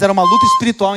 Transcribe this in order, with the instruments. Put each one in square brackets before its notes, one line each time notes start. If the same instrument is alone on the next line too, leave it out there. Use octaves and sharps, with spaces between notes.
[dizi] C6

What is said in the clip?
era uma luta espiritual.